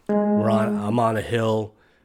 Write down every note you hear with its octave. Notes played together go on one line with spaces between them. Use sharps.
G#3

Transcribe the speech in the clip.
We're on. I'm on a hill.